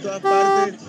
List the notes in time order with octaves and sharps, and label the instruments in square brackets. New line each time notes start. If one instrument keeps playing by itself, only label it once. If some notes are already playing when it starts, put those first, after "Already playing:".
[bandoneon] G4